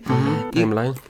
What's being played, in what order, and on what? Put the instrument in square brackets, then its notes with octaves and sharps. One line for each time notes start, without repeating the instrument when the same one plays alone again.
[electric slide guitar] A2 [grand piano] A4
[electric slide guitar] B3 [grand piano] A4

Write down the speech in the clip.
Mhm. I- Timeline.